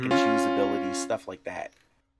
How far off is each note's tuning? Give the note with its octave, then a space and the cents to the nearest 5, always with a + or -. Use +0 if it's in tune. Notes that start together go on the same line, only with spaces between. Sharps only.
C#4 -5 F4 +0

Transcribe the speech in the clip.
and mm-hmm. choose abilities, stuff like that.